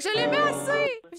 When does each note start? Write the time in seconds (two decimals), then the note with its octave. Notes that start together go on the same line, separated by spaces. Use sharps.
0.14 C#3 F#3 B3 D4 D5 F#5
0.42 C#5 F5
0.70 A4 C#5